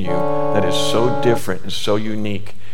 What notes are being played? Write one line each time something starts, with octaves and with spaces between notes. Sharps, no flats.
D3 C#4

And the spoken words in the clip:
you that is so different and so unique.